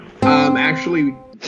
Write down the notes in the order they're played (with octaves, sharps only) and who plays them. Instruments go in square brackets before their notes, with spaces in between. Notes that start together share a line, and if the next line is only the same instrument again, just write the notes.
[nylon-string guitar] C4